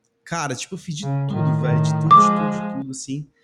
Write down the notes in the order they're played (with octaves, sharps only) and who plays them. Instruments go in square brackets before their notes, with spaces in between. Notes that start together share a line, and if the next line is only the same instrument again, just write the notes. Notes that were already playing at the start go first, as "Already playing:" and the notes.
[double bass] C#3
A2 D#3
A2 D#3
[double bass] F3 G#3 [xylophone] D6